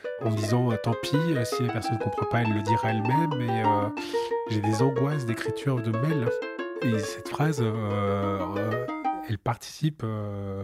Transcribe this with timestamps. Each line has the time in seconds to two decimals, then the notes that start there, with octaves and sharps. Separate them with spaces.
0.04 B4 D5
0.21 G#4 E5
0.37 F4
0.43 E5
0.48 D#5
0.53 F4
0.70 B4 D5
0.86 G#4
0.92 C5
1.03 F4
1.14 B4
1.19 F4
1.35 B4 D#5
1.52 G#4 F5
1.68 E4 F#5
1.84 E4 G5
2.00 B4 G#5
2.17 G#4 G#5
2.33 E4
2.45 A5
2.50 E4
2.66 B4 A#5
2.83 G4
2.88 A5
2.99 D4
3.05 A5
3.11 D4 A#5
3.31 B4 B5
3.48 G4
3.64 D4 A#5
3.82 D4
3.97 F4 A5
4.13 A#4
4.31 A#4
4.46 F4
4.63 F4 G#5
4.73 C#5
4.79 A#4 D5
4.96 A#4 C#5
5.11 F4 C#5
5.28 E4
5.45 A4
5.62 A4
5.77 E4
5.93 E4 C#5
6.10 A4 C#5
6.26 A4 B4
6.42 E4 C5
6.59 F4 C#5
6.76 A4
6.82 C5
6.92 A4 D5
7.03 F4 C#5
7.25 F4
7.41 A4
7.57 A4
7.74 F4
7.90 B4
8.07 G#4
8.22 D#4
8.39 D#4
8.56 B4 D5
8.71 G#4 D#5
8.88 D#4 F5
9.04 D#4 G5